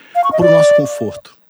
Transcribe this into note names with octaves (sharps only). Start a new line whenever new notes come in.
F5
C#6
D#5
D5